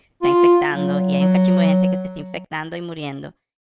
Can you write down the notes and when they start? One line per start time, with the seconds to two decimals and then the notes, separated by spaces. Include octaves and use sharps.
0.22 F4
0.72 F#3
1.19 F#3